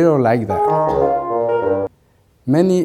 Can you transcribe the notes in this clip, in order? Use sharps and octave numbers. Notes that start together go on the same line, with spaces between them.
G#4
D#3
C#2
F4
A#2
A#4
G2